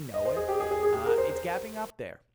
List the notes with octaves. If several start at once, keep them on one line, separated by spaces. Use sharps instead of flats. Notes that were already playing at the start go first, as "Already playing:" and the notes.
D#5
C5
G#4
G4
G#4
G#4
G#4
G4
A#4
C5
C5